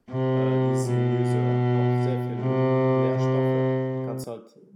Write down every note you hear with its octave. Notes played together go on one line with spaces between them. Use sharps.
C3
B2
C3
C3